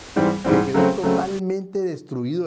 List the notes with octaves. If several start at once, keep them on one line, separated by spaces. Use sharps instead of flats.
G#2 E3 G3 C4
G#2 E3 G3 C4
C#3 F#3 A3 C4
C#3 F#3 A3 C4